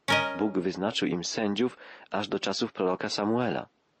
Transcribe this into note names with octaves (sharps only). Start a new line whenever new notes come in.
C#4 A#4 D#5